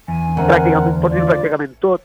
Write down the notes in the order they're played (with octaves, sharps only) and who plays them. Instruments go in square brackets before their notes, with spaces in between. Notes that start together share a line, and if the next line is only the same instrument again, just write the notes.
[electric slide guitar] E2 [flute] G#5
[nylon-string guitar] D2 [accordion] C4 A#4 F#5
[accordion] F4 [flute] D5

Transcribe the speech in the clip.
pràcticament, pots dir pràcticament tot.